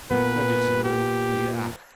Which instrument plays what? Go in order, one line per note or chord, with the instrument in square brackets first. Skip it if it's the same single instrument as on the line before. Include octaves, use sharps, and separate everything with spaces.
[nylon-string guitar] A#2 B3 [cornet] B4
[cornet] G4